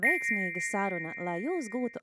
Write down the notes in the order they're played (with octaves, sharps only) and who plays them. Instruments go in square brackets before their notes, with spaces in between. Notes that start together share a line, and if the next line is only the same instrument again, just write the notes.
[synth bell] A#6 C7 D7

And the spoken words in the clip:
veiksmīga saruna, lai jūs gūtu